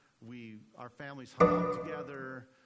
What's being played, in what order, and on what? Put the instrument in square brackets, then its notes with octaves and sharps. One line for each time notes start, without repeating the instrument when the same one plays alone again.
[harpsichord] F#3 D4 B4 D5 D#5 D6